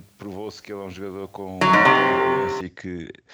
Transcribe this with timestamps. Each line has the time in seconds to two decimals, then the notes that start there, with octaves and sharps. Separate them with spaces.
1.61 F#3
1.73 G#2
1.85 C3